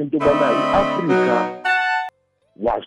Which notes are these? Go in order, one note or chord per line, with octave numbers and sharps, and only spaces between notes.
D3 A3 C4 D#5 B5
B2 F#3 D#4
F#5 A5